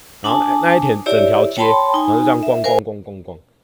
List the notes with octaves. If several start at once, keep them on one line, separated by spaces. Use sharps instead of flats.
D4 G#5 A5 D#6
E4 G4 C#5 D5 E5
C#5 G5 A5 B5 C6
D#4 G#5
E5
A#4 C5 F5 G#5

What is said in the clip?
然后那那一天整条街。然后就这样逛逛逛逛逛，